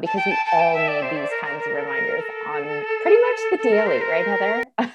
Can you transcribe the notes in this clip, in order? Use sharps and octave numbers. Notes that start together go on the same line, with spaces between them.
A5
G5
A5
A5
G5
E5
D5
C5
D5
A#4
A#4
A#4
A4
A#4
A#4
A4
A4
A#4
C5
A#4